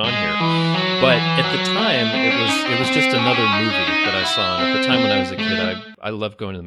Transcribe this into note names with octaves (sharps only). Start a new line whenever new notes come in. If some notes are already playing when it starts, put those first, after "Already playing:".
G#3
E3
F#3
E3
F#3
A3
C4
C#4
D#4
C4
C4
C#4
C4
C#4
D#4
C#4
D#4
F#4
E4
C4
C4
A3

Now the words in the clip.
on here. But at the time, it was it was just another movie that I saw. And at the time when I was a kid, I I loved going to the